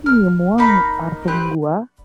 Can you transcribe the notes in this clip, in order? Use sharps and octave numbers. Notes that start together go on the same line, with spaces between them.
F6
A#3 D#4 A#5 B5
C4 G4 B4 F#6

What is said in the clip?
nyium wangi parfum gue